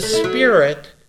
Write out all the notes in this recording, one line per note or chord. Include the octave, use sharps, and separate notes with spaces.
A3
E4
F#3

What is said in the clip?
Spirit